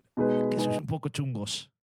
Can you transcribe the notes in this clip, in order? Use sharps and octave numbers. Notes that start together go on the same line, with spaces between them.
B2 G#3 D#4 G#4 B4
B2 G#3 D#4 G#4 B4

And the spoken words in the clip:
que sois un poco chungos.